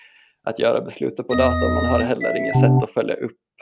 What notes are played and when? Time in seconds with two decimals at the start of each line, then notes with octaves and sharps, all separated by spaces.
1.31 E2 D#5 D#6
2.21 E5
2.54 C3 B3 D4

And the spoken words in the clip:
att göra beslutet på data och man har heller inget sätt att följa upp